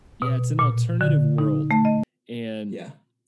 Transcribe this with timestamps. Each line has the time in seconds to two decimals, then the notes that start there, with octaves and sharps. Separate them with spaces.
0.22 B2
0.59 A#2
1.01 D3
1.38 D#4
1.71 A3
1.85 D#5